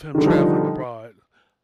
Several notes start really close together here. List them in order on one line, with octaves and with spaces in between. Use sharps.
D#3 D3 G3 D#4 F3